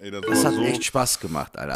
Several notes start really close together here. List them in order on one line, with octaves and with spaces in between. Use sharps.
A4 E4 C4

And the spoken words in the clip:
Das, Das hat so. echt Spaß gemacht, Alter.